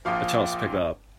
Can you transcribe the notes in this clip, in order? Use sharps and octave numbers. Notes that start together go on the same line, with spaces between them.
A#1 A#2 F3 F5